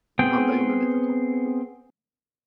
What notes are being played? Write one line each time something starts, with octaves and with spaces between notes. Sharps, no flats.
B3 C4 G#4 G5